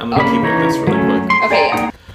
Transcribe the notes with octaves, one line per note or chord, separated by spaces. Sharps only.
C#3 A#3 B5
C#3 E3 D#4 C#5 A#5
F#3 A3 C#4
C6
G#4 D5 G5 A#5
A#3 C4 D#4 F#5 D#6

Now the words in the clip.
I'm going to of- keep with this really quick. Okay, yeah.